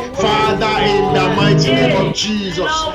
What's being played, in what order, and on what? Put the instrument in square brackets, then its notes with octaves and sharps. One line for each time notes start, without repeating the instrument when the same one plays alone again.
[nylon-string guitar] D3 G3 G4
G#4
G4
D3 G3
D3 G3 G#4
D3 G3
C3 D#3 G#3
C3 D#3 G#3 C4
B3
C3 D#3 G#3